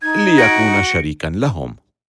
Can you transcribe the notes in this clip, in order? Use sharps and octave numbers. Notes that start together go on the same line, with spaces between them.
D#4 G#6
F#4 A#6 D7
C#7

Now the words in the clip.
ليكون شريكا لهم.